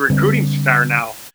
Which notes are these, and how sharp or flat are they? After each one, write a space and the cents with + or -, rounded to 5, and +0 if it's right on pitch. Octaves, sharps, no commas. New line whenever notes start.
D3 -35 G3 +0 C4 -20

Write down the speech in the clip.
recruiting star now.